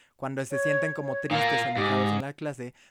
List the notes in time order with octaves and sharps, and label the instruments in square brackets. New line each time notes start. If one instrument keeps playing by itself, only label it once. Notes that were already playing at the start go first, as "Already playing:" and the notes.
[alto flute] C#5
C#5
[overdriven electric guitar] A#2 A#3 [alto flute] F5
[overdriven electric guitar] G#2 [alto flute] G4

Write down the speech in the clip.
Cuando se sienten como tristes o enojados en la clase,